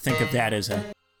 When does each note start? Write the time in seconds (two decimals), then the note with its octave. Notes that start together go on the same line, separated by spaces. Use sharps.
0.09 D#3
0.71 G#3